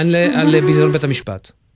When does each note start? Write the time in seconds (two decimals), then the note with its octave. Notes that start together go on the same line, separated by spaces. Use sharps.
0.23 D4
0.33 B3
0.42 D4
0.51 F4
0.61 F#4